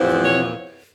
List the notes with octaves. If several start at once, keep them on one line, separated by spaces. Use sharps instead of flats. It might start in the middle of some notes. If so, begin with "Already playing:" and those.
Already playing: E2 C3 F3 C4 E4
C#5